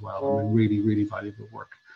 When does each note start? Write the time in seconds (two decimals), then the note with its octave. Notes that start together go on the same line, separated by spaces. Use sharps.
0.20 C#3